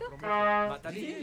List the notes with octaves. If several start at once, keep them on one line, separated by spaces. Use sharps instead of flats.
G#3